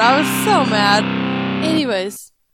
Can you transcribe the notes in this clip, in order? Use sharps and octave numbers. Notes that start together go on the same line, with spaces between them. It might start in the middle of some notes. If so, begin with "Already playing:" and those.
G2 C3